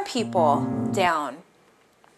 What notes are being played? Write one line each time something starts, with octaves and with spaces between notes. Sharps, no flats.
A#2
A#2
C3
A#2
A2
A#2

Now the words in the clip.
people down.